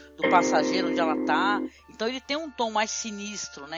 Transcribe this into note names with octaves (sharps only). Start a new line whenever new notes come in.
C4 D#4 F4 G4 A#4 C5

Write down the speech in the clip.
do, passageiro onde ela tá. Então ele tem um tom mais sinistro, né?